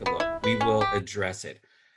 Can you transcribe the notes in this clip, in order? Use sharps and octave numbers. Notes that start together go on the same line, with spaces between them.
B3
E4
B4
C#4
G4